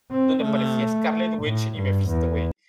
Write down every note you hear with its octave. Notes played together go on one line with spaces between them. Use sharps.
C4
A3
A2
G2
E2